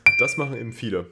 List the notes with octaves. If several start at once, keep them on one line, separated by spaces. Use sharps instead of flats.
D7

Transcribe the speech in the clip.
das machen eben viele.